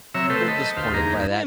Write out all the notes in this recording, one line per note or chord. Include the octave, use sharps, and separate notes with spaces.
C3 F#3 C#5 E5 A#5 E6
A3 A4 B4 C5 G5
D#5 A5 B5
D2 G4 C5 F5
E2 G#3 A#3 D#4 A#5